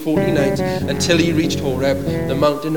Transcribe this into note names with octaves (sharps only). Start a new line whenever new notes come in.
E1 D2 C#3 G3
G3
F#3
G1 F#2 C#3
G1 F#2 C#3
F#1 E2 B2 E3